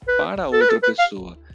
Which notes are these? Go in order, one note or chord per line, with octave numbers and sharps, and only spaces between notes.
B4
A4
B4
A4
B4
F5